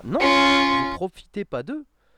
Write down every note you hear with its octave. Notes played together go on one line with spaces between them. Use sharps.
C#4 F4